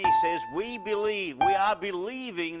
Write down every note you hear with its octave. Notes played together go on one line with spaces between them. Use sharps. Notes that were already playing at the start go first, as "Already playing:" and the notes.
A5
G5